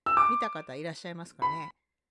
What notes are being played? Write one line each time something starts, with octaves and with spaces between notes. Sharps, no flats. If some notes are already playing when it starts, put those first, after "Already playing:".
E6
D6
B5